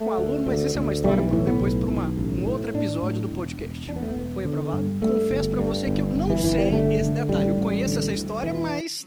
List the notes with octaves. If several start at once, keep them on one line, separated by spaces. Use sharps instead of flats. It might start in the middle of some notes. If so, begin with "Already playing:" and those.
Already playing: A3
D2
D2
D2
B1 G3
E3
A2 E3
B3
B1
B1
A1
A2
A2 D4
A2
E1
E1
E2 D4
B3
A3
B3
E1
D3
G2
G2 A3
G1
G2
G1
G1
E3
G1 E3
G3
D3 A3
D3
A1 G3
A1
D3
D2
E1 E3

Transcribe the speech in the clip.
com aluno, mas isso é uma história depois para um outro episódio do podcast. Foi aprovado? Confesso para você que eu não sei esse detalhe. Eu conheço essa história, mas